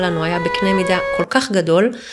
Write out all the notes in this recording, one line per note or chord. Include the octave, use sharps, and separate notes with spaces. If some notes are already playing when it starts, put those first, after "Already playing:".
Already playing: G#4
B4
C#5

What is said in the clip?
לנו היה בקנה מידה כל כך גדול,